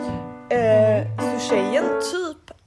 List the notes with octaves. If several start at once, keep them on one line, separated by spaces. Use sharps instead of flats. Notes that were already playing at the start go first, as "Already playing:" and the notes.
Already playing: B3 D4
A2
A2
B3 D4
B3 D4
A3 C#4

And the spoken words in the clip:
Eh, Så tjejen typ,